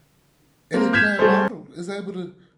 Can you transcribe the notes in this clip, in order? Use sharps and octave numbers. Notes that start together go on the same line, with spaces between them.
A#3 C4 A#4
F6 G6 G#6 B6 E7
G3 A3 G#4 A4 C5